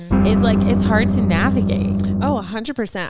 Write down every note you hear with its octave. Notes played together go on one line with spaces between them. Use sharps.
G1 F2 G3 C4